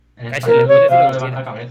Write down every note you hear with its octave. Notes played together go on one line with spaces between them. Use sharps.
A#4
C#5
F5